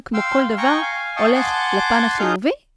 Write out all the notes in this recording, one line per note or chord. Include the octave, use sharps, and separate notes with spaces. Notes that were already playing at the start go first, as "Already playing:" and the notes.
F5 G5 C6 E6
G5 G#5 A#5 C#6
F5 G#5
D#5 F5 G5 A5 C#6 D#6
F#5 G#5 A5 C6 D6
D#4 F4 G#4 F6 G6